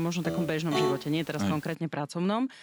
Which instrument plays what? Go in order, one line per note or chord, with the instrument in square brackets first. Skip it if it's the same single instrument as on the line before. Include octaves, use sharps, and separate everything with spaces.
[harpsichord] E2
C#3 A3 F#4 A4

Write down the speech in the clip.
možno takom bežnom živote, nie teraz Aj. konkrétne pracovnom,